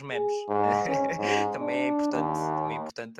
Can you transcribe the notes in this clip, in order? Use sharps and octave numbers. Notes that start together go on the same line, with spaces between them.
G#4
G#2
C#4
G#2
D4
D#2